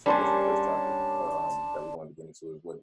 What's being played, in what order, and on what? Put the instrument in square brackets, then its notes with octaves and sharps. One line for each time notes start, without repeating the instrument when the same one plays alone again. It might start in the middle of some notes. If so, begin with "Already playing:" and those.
[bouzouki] G3 A#3 C#4 [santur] D4 C5 D5 [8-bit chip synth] A5